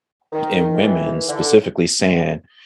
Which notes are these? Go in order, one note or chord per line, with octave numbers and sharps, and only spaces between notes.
D#3
E3
D3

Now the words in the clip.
and women specifically saying